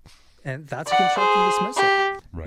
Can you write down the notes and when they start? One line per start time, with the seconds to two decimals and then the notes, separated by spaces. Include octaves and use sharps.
0.87 D5 F#5
1.18 G#4 C5
1.76 G4